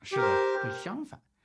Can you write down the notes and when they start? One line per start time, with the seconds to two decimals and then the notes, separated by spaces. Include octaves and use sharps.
0.12 G4
0.17 A#4
0.22 C5